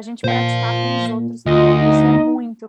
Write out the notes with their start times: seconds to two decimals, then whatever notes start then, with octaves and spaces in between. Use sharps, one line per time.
0.24 A#2 C5 F5
1.46 D2 F4 D#5
1.81 D#4